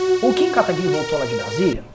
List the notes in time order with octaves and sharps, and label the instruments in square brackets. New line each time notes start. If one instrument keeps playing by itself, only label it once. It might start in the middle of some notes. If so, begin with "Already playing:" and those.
Already playing: [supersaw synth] F#4
A#4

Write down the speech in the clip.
O Kim Kataguiri voltou lá de Brasília,